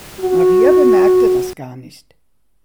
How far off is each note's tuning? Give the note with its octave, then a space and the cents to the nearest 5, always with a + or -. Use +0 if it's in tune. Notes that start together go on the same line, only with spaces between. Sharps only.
F#4 -10